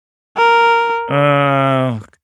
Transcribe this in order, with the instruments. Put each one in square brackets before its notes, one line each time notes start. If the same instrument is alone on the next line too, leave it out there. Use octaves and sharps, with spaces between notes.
[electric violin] A#4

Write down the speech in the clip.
Uh,